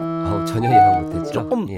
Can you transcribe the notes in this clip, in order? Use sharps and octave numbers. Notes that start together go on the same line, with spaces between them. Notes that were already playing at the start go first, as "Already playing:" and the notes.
Already playing: E3
G5
D#3 F#5
D#3
E3
D3
D#3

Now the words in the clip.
어, 전혀 예상 못했죠. 조금 예.